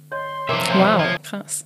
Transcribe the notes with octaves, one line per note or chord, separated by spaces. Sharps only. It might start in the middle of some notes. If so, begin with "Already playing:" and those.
C#5 D#5 C6
B1 C3 F3 A#4 D5 E5 D6
C#5 D5 F5 C6
F3 G#6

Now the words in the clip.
Wow, krass.